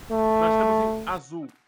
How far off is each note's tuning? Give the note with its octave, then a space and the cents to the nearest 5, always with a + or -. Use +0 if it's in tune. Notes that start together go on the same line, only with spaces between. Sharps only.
A3 +0